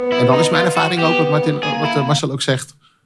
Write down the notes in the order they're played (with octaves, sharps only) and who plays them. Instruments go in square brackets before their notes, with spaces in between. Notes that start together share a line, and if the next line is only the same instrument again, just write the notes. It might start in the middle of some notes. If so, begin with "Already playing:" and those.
Already playing: [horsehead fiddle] B3
[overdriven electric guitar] E4
D#4
F4
F#4
[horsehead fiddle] B3 [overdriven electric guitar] G4
[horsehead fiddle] A#3 [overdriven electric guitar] G#4
[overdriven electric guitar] E4